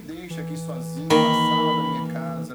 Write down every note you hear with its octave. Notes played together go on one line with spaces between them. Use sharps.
E3
D#3 A#3 B5